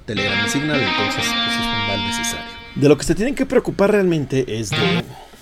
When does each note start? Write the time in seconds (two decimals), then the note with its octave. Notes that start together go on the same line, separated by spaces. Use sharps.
0.17 C4
0.29 A#3
0.74 C4
0.86 D#4
0.98 C4
1.20 A#3
4.72 D#3
4.82 F3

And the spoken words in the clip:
Telegram y Signal, entonces pues es un mal necesario. De lo que se tienen que preocupar realmente es de